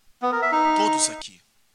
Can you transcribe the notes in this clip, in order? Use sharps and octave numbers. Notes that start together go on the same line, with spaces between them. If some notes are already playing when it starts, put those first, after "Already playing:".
B3
A#4
E5
D#4